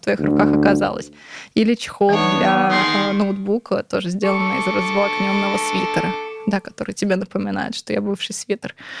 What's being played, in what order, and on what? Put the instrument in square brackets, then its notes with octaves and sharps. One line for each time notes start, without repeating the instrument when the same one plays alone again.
[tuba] D2
[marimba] E3 D#4 [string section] B3 [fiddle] D4 C#5
[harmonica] D#3 [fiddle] G#4 C6
[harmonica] A4 C#6 D6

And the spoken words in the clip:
твоих руках оказалась. Или чехол для э, ноутбука, тоже сделанный из разволокненного свитера да, который тебе напоминает, что я бывший свитер.